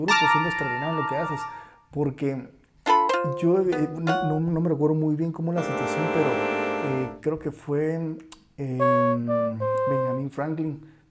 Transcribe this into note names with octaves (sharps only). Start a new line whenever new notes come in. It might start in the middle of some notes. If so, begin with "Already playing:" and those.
A5 A#5 D6 F6
D4 F4 A4 B5
F4 C5
B3
F4 C#5 F#5
G#2 A3 A#3 C4 D4 G4
C#5
D5
C5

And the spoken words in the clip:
grupo, siendo extraordinario en lo que haces, porque yo eh, no, no, me recuerdo muy bien cómo la situación, pero eh, creo que fue eh, Benjamin Franklin,